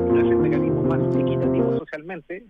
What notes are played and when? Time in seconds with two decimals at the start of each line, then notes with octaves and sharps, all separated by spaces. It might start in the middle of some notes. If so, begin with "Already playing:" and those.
Already playing: F2 F3 A#3
0.10 A#2
0.25 A#2
0.39 D#3
0.54 C4
0.68 C3
0.84 C3
0.99 F3
1.14 C4
1.28 C3
1.44 C3
1.59 A#3